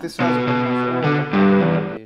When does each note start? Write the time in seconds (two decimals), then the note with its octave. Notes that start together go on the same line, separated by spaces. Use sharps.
0.20 B2
0.47 B2
1.04 D3
1.33 G2
1.61 E2